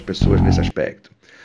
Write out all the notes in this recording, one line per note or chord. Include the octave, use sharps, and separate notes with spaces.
F1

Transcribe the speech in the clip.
pessoas nesse aspecto.